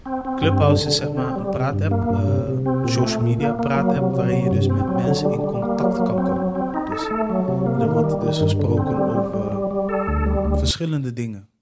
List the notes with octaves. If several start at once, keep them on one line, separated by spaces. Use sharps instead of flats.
C4
C4
G2
D3
D3
D3
C4
G3
C3
G2
A#3
G2
C3
C3
C4
A#2
A3
A#2
A#3
A#3
F#3
C3
F#3
C3
G2
C4
F#3
D3
G3
G3
A#3
F#3
F#3
C4
F#3
C4
D#4
A4
A3
F#3
C3
A#3
D#3
G3
D#3
G2
D3
C4
G3
G3
G3
G3
G3
A4
D2
G3
D2